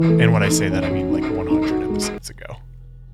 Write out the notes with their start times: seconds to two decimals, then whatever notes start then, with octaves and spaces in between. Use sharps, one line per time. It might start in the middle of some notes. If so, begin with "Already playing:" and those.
Already playing: E3 E4
0.09 A3
0.31 A3
0.50 D#4
0.70 C#4
0.90 F#4
1.10 D#4
1.30 A4
1.50 D#4
1.70 F#4
1.90 G#3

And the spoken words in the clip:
And when I say that, I mean like 100 episodes ago.